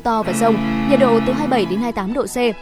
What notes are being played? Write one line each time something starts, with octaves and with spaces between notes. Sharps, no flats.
C#3 E3 A3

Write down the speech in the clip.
to và rông, nhiệt độ từ 27 đến 28 độ C.